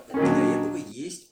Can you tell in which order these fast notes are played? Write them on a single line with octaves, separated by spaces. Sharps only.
C#4 D#3 A#2 F#3 D4